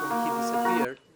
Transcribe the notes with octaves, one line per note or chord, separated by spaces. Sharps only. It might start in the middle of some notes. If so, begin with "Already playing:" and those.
Already playing: D#4 F#4
A#3
A#3
A#3
F#4 A#4